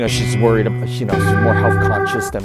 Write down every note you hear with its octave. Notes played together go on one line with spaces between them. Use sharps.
B2
G2 E3 G4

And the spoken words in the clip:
know, she's worried. About, you know, she's more health conscious than